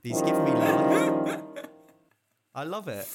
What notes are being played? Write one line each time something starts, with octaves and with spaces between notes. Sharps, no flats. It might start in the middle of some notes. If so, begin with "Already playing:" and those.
D#3 F3 G3 C#4 D#4 E4